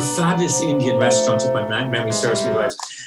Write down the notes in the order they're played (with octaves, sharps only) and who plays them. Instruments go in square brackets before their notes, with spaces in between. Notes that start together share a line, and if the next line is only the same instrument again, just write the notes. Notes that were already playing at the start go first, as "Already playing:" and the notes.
Already playing: [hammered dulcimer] F#3 A#3 [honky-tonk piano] B3 D4
[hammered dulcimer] D3
A#3
C3
C3
F3
[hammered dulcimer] F3 [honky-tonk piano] A3
[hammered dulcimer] C3
C3
E3
E3
E3
[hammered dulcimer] E3 [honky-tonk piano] G#3
[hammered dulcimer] E3 [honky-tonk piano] G3
[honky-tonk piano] F#3 [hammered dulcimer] G#3